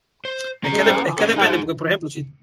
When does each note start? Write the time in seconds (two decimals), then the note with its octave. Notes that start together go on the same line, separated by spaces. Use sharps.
0.25 C5
0.64 C#4 A#5
1.18 C#4 A4
1.36 D#4 G#4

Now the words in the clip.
Es que, No, de- es que sea- depende, porque por ejemplo, si,